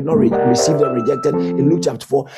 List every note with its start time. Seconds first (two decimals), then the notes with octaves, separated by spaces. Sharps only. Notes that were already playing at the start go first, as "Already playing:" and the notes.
0.12 G2 C3 G#3 A#3
0.31 G4 A#4 D5 D#5 F#5
0.58 G4 A#4 C5 D5 E5
0.83 E6
1.33 F3 C4 A4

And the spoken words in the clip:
not re- received and rejected in Luke chapter 4.